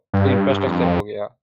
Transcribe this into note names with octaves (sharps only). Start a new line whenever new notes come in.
G2
F2